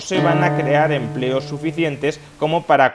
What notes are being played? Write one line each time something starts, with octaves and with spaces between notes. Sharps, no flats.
D3 D#4